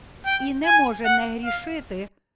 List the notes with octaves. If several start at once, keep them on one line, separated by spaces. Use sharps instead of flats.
G5
G#5
F#5
F5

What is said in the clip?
і не може не грішити